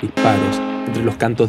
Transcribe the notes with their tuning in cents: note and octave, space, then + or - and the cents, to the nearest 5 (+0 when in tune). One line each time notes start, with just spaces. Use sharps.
G#3 +45 C4 +25 D#4 +0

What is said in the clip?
disparos, entre los cantos